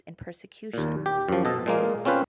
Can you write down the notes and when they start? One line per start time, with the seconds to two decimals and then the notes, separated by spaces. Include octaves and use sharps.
0.73 D#2 A#2
1.06 G4
1.29 F#2 F3
1.45 B2 A4 D#5
1.66 A#2 G#3 A#3
2.05 C4 C#4 F4 B4 C5